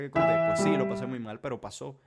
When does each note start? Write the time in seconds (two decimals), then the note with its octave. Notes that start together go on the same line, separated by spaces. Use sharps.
0.15 E3 E5
0.58 G3